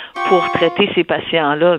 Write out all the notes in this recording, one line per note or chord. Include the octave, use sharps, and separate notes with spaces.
F4 G4 G5 C#6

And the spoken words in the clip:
pour traiter ces patients-là.